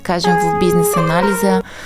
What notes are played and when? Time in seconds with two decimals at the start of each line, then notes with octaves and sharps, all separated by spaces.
0.24 G#4
0.93 D5
0.98 C5
1.22 A#4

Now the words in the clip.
кажем, в бизнес анализа,